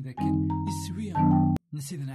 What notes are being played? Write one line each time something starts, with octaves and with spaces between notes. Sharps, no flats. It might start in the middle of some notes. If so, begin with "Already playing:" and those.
F#2 D#3 G3 C4 D#4 G#5
A#5
A#5
F#2 D#3 F#3 B3 D4 A5
G5